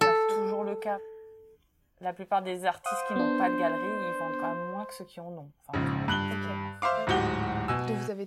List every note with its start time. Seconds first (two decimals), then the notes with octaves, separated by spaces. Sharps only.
0.01 A4
2.86 C5 F5 F#5 D#6
3.16 B3 D4
5.73 A#1 G#2 C#3
6.08 G2 F#6 F#7 G7
6.82 C5 E5 F5 D6
7.07 D1 G#2 F#4 G4 G7
7.68 B2 G#5 E6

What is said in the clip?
pas toujours le cas. La plupart des artistes qui n'ont pas de galerie, ils vendent quand même moins que ceux qui en ont. Enfin, tu vois, par expérience. D'accord. euh, Donc, vous avez